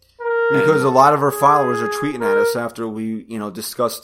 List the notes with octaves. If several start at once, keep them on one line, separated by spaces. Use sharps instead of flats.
A#4
A4
G#4
A#4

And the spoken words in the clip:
Because a lot of our followers are tweeting at us after we, you know, discussed